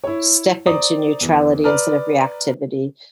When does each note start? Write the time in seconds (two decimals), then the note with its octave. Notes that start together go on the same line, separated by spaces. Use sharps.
0.04 E4 C#5
0.66 C5 D5 A#5 D#6
1.21 E2 E3
1.64 B4 D5 A#5 F6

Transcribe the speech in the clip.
step into neutrality instead of reactivity.